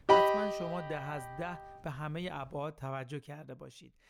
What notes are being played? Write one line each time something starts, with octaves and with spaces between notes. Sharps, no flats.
G4 D#5 G5 B5